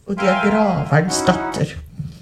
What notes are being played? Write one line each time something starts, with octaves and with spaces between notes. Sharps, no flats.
A#4 E5 F5 G5 G#5 C6
D3
C#4 D#4 E4 F#4 F#5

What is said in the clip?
Og det er 'Graverens datter'.